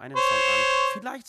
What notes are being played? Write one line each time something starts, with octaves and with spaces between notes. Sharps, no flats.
C5 C#5